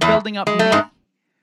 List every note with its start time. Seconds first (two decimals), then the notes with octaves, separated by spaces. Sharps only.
0.01 E2 E3
0.47 G#3
0.59 A3
0.72 G#2 G#3